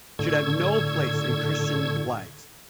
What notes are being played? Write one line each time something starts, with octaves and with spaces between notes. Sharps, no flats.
A2 D3 C#6 E6 G#6